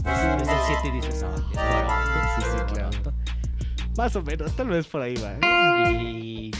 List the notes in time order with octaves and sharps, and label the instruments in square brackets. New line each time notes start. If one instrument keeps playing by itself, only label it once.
[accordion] C#4 C5 E5 F#5
D#5 E5 A5 B5 C6
D#3
A2 G4 D5 D#5 A#5
A4 F5 A5 B5
F3 A#3 B4 C5
[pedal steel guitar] F4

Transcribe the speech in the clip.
ves, Sí. ves el 7 y dices, ah, es barato. Sí, es sí, claro. barato. Más o menos, tal vez por ahí va, ¿eh? Y